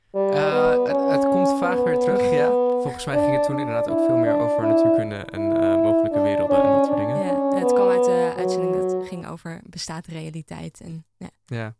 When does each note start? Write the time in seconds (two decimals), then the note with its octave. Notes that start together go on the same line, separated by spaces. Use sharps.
0.15 G3
0.52 B3
0.89 C#4
1.64 B3
3.14 D4
3.50 D4
3.88 E4
4.25 D4
4.62 E4
5.37 E4
6.12 D4
6.50 C#4
6.87 D4
7.24 C#4
7.61 B3
8.36 F#3